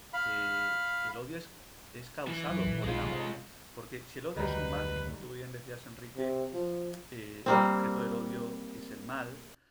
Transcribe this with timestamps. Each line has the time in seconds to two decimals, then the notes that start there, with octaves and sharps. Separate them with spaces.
0.13 F5 B5
2.28 E3
2.47 F#2
2.64 A#2 D3
2.83 B1 G#3 F4
3.03 C3 A3
4.36 F1 D2 D#3 F#3 G3 B4
6.16 C3
6.53 F3
7.46 G3 A#3 C4